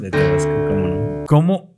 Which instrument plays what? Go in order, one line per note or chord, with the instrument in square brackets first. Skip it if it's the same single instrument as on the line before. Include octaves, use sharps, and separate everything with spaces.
[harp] D2 C4 A#6